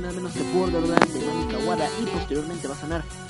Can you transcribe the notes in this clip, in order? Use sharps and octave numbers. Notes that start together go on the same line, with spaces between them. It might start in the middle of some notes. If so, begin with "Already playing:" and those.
Already playing: G3
C4 F#4
D#4
B3 A4
A3
A4
G3
F#3 G4